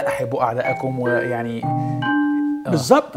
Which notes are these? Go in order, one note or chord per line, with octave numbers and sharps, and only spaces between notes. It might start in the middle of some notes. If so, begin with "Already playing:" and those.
C#5
E2 E5 G5 C#7
F4 A#4 B4 G6
D#2 B2 D3 G5
D4 G#5 C6 G6 F#7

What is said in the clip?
احبوا اعدائكم ويعني آه، بالظبط.